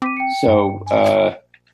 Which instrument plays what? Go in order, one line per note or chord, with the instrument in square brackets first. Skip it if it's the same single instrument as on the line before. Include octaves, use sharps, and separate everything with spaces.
[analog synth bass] C4 [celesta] D6 B6 D#7
[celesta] G5 C#7
[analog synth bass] G2
[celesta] G#5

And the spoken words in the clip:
So, uh,